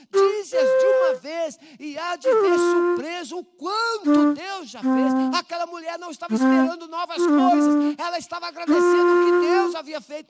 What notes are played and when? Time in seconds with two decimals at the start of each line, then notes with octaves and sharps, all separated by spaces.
0.14 G4
0.53 C5
2.25 C5
2.32 A4
2.41 G4
2.48 F4
4.05 D4
4.83 C4
6.30 A3
6.39 C4
7.17 F4
7.29 D4
7.39 C4
7.51 D4
8.67 D4
8.73 F4